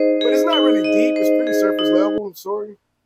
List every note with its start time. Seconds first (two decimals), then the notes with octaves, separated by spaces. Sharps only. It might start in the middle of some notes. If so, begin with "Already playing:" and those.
Already playing: D#4 G#4 C5 D#5
0.21 G#4
0.53 D#4
0.85 D#5
1.16 C5
1.47 G#4
1.79 D#4